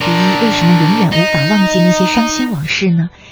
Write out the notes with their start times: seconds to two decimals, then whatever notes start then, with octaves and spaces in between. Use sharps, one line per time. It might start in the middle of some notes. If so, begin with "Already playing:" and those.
0.01 D4 A#4
1.12 D#4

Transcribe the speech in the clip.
第一，为什么永远无法忘记那些伤心往事呢？